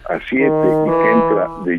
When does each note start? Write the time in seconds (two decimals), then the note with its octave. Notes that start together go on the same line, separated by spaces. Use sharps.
0.40 D#3
0.87 E3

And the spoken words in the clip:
a 7 y que entra de